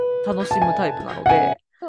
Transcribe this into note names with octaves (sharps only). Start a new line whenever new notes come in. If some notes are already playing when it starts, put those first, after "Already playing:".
Already playing: B4
A5
G#5
F#5
G#5